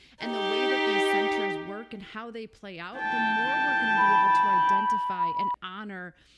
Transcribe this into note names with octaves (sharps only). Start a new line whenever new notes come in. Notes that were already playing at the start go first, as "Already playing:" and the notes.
D#4 G4
G5 A5
B5